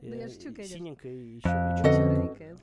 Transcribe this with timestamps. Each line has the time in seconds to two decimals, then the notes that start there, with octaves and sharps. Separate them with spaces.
1.45 F2 F5 F#6
1.84 D3 C4 C#4 F#4 A4 B4 D#5